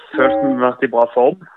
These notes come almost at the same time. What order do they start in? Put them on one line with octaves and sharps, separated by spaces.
D#4 C#5 G5